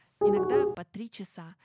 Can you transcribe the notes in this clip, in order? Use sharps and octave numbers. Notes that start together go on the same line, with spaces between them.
G#4
F#4
G#4